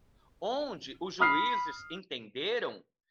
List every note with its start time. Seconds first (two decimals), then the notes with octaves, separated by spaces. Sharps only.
1.20 B5 D#6 F6 C7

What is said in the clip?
onde os juízes entenderam